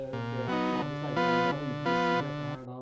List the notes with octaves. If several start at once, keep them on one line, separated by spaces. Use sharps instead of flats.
A#2
F#3 B3 D#4
D3
F3 B3 F4 B4
D3
F3 B3 F4 B4
D3